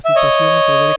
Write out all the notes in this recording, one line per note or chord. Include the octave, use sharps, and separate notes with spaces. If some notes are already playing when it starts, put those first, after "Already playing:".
E5
C#5 D#5